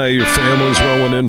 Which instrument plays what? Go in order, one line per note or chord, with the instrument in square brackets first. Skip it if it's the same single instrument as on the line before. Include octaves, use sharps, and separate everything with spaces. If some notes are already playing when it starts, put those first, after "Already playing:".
[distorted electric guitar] B2 A3 [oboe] D4 [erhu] D5
[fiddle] E4 F#5 [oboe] C5